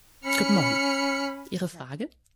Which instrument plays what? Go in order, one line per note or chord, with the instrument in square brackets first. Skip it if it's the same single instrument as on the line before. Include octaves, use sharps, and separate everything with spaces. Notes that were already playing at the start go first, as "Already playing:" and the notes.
[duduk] C#4 [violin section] B5 F6 C#7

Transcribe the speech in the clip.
Guten Morgen. Ihre Frage?